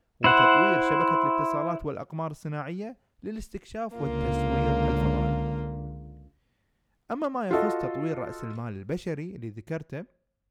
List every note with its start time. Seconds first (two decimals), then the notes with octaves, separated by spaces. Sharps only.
0.24 E4 C5 F#5
3.96 C#2 D3 A#3 F4
7.51 F4 F#4 A4 D#5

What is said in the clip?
وتطوير شبكة الاتصالات والأقمار الصناعية للاستكشاف والتصوير الفضائي. أما ما يخص تطوير رأس المال البشري اللي ذكرته